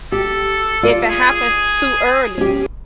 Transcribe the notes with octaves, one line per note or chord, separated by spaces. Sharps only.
G4 A4
F4 D5
G#4
G#4
C#4 G4